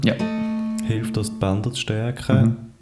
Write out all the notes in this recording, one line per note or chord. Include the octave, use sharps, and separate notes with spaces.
A3 A4 D#5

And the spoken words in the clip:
Ja. Hilft das, die Bänder zu stärken, Mhm.